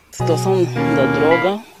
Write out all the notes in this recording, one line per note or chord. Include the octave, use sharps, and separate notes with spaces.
B2 F#3 G#4
D#2 A2 A#3 C#4
F5 B5